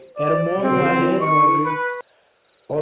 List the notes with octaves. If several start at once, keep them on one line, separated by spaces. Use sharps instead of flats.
D5
C4
C#6
B4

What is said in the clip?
hermono ades,